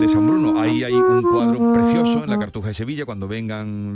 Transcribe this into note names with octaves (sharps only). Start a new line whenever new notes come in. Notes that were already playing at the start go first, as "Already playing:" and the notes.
Already playing: D#4
F#4
F4
A#3
A#3
G#3